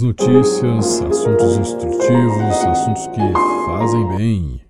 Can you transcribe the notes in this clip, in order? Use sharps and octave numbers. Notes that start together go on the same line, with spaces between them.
G#2 F#3 C4 G#4
G#4
F#2 F3 A#3 F4
G#4
A#4
C2 A#2 F3 A#3
C2 A#2 G#3 C5
A#5
A#5
F#5
D#5
G#1 F#2 F3 C4 F#4 F#5
A#2 G#3 D#4 F#4 G#5
C6
A#1 A#2 F3 A#3 F4 A#5